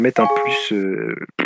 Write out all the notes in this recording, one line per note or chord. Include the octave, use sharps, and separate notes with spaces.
G#4 F5 G#5 C#6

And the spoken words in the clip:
mettre un plus. euh,